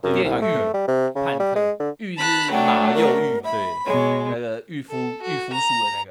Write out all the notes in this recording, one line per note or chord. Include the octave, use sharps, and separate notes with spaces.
F#2
C2
A3
G3
C3
C#3
G3
G#3
D3
A5 B5 F#6
F#3 A3 D4 G5
A#4
E5 B5
B2 G#3 C#5
A4
F#4
A#5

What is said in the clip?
电狱判客，狱是马又狱嘛，对那个御夫御夫术的那个。